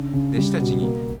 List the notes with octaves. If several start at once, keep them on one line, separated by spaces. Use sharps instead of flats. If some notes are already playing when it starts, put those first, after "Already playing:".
Already playing: C#3 D4
C#3
G3
B2
A#3